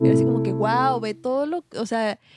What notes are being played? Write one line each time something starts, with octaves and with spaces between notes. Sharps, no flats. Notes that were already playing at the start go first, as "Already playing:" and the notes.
Already playing: C3 A3 E4